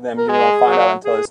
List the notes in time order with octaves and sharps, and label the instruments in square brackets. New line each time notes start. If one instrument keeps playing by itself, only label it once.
[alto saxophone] A#4
[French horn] G#3 [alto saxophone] G#4
[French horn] F#3
[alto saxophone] G#4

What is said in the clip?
them, you don't find out until it's